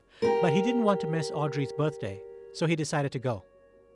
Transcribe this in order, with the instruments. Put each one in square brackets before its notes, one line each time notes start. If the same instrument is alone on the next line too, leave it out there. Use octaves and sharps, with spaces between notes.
[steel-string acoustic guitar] G4 A#4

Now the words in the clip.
But he didn't want to miss Audrey's birthday, so he decided to go.